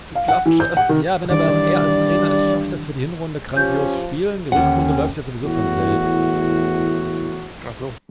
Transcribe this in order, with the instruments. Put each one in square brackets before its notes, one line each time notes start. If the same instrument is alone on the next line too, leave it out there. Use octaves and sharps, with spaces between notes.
[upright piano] F5
F#5
E3
G6
F#5
D#3
[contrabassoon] G2 [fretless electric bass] D#3 E3 [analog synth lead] D5
[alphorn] F3 [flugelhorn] C#4 [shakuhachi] G4 [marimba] G6
[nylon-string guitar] D#2 F#5 [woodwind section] D3 C#4
[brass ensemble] E2 A2 F#4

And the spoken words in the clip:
zum klassischer. Ja, wenn aber er als Trainer es schafft, dass wir die Hinrunde grandios spielen, die Rückrunde läuft ja sowieso von selbst. Ach so.